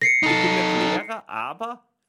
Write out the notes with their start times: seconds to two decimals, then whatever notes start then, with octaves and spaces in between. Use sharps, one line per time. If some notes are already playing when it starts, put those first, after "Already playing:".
0.02 A#6 C7 C#7
0.23 D#4 A4